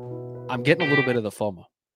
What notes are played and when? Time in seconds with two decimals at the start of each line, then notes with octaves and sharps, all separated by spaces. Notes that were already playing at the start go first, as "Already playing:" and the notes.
Already playing: B2 B3
0.11 E4
0.35 B4
0.58 B3
0.81 B2 G4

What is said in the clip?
I'm getting a little bit of the FOMO.